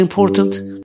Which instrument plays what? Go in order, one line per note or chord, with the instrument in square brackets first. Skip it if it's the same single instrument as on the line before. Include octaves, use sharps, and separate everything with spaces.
[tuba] G2